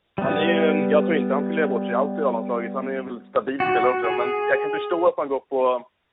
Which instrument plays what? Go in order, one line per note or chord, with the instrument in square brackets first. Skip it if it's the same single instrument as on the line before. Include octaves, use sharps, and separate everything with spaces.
[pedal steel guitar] G3 B3
F#4
G#4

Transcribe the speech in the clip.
Han är ju, jag tror inte han skulle göra bort sig alls i A-landslaget. Han är ju en väldigt stabil spelare också. Men jag kan förstå att man går på